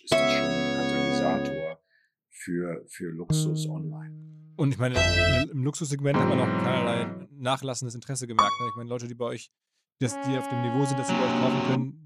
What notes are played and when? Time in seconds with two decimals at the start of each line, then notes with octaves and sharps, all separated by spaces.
0.12 C#2 B3 C#5 E5
3.30 D#3
4.95 G1 F2 E5 G6
6.14 G#2 B2 E3 F#3 C4
8.39 C#6
10.08 C#4
11.09 C3 F#3 A#3 D4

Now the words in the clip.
ist das schon ein Katalysator für, für Luxus online. Und ich meine, im Luxussegment hat man auch keinerlei nachlassendes Interesse gemerkt. Ne? Ich meine, Leute, die bei euch dass die auf dem Niveau sind, dass sie bei euch kaufen können,